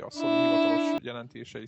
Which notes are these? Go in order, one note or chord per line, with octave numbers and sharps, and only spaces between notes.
D4 E4